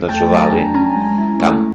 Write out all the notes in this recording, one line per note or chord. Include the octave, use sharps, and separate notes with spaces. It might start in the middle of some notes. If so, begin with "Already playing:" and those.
A3 G5 A5
F#3 A5
G#5 A#5
D4
C#4 G#5 A#5
G#3
E4
A3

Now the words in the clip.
ночували там